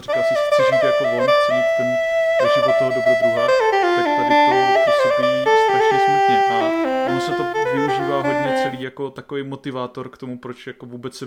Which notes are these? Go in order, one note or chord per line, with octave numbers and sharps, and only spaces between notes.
D5
E5
D5
D5
C5
E5
D5
E5
C5
D5
E5
C5
D5
D5
E5
E5
E5
E5
D5
C5
A4
G4
F4
D4
D4
G4
E5
D5
C5
D5
D5
A4
G4
A4
G4
E4
C4
F4
F4
A4
B4
A4
G4
F4
D4
C4